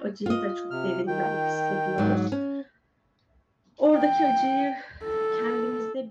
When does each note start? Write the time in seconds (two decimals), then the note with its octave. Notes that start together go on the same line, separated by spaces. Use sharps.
0.26 F4 D#5
0.71 C3 F6
1.07 D#3 G5
1.98 G#2 F#3
2.32 C#4
3.97 G5
5.05 A4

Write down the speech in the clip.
acıyı da çok derinden hissediyoruz. Oradaki acıyı kendimizde